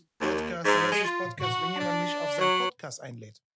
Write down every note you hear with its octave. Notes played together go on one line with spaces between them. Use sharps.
D#2
G#2
G#3
F4
F#4
D4
F#3